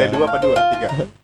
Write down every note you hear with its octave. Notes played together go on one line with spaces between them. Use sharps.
A2
F5
C5
F4
F4
A#5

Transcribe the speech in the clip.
Eh dua apa dua? Tiga.